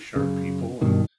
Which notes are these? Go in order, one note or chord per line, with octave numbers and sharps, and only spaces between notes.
F#2 C#3
G2 B2 D#3